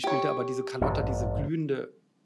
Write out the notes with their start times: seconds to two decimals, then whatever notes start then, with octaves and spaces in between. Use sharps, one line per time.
0.04 G4 C#5
0.81 A1 G2 A#2